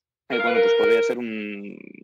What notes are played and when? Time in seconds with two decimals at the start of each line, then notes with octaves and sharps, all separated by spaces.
0.31 A#4
0.38 F5
0.46 B4
0.54 A#4